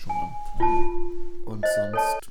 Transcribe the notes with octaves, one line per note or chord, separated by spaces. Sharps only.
G#5
F4 A5
C5 D#5
A4 C#5 A5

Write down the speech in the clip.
schon an. Mhm. Und sonst